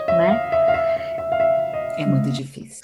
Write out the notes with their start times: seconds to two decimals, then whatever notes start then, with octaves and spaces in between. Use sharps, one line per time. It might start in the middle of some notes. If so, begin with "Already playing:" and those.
Already playing: C#5 D#5
0.08 E5
0.30 F5
0.52 E5
0.68 F5
0.74 E5
0.97 E5
1.18 E5
1.32 F5
1.40 E5
1.73 D#5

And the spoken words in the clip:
né? É muito difícil.